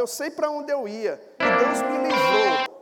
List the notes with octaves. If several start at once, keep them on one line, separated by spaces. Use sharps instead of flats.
A#3 C4 D4 E4 C5
B4 C5 G5 B5 C#6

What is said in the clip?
Eu sei para onde eu ia e Deus me livrou.